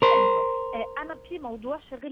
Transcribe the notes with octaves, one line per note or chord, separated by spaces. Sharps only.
A#4 C5